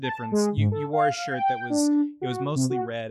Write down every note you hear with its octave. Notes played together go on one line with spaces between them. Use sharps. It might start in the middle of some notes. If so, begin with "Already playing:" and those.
A5
G#3
G#2
A4
F5
G5
D4
F#4
C3
F#4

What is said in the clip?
difference? You you wore a shirt that was it was mostly red